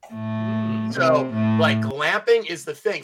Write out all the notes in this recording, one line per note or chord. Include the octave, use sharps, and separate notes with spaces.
A2 A3
C3 C4
A2 A3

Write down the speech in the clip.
Hmm. So, like, glamping is the thing.